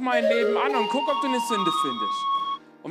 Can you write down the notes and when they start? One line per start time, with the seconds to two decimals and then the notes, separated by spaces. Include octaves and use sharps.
0.12 D#5
0.21 C#5
0.31 A#4
0.40 G#4
0.68 G#5
0.73 A#5
1.07 C#6
1.25 A#5
1.50 D#6
1.57 C#6
1.64 D#6
1.75 C#6